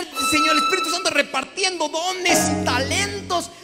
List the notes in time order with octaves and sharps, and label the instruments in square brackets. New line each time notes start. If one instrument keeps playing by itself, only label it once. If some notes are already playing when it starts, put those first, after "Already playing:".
[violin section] E6
[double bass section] F#1 F#2 [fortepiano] D#4 D#5 G#5 [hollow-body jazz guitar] G#4 F#5 [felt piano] F5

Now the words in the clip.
el Señor, el Espíritu Santo repartiendo dones y talentos.